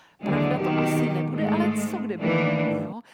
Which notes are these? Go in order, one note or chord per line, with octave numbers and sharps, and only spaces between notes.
D#2 D3 E3 F#3 G#3
B2 D#3 G4
G#2 G#3 A3
D#3 E3 A3 A#3 D4